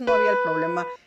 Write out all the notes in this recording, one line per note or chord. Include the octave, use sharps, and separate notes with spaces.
B4